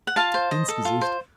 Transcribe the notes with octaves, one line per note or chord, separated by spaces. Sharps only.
F#5
F4 F5 A5
C5
D#5
A4
F4
C5